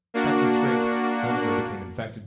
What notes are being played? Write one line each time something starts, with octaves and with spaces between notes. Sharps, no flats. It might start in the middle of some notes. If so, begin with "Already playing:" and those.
A#3 D4 F#4